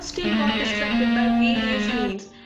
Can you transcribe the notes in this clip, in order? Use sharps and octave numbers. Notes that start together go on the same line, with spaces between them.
G#3
A3
G#3
A3
G#3
A3
G#3
A#3
A3
G#3
B3